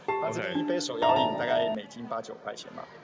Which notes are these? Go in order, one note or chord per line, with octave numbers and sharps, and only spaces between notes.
G4 A5
D4
E5 A#5
A5
A#5
E5